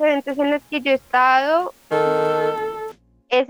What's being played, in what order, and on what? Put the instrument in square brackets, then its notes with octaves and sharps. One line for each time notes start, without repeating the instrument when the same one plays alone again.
[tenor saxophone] D#3 [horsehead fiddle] A4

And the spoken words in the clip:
eventos en los que yo he estado, es